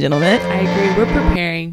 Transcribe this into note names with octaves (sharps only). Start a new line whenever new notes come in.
D5
F2 C5
F2 D4
D#3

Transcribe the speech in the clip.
gentlemen. I agree. We're preparing.